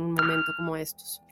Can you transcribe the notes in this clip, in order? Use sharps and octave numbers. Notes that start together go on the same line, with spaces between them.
F6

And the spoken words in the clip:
un momento como estos.